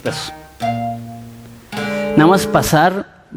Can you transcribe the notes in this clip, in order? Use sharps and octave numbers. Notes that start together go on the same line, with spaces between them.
D#3
A#2 F5
D3 G#3